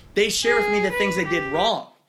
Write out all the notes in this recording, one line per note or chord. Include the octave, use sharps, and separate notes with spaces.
G#4
B4
G4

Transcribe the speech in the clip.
they share with me the things they did wrong